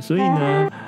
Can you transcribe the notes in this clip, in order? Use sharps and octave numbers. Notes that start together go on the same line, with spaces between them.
C4
D4
G#4
G4